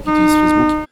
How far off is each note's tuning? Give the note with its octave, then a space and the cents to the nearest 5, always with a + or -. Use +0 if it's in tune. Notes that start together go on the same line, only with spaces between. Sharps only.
D#4 -30